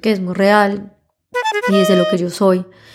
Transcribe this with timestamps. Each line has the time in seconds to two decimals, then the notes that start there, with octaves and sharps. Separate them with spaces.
1.34 B4
1.43 A5
1.53 G#4
1.62 B4
1.71 D#5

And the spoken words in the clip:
que es muy real y desde lo que yo soy.